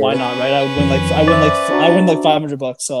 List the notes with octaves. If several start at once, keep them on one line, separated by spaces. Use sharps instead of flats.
C#4 B4
F2 D#3 F3
C5 D5 E5
D4 F#4 A#5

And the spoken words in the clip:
why not, right? I would win like I win like I win like five hundred bucks, so I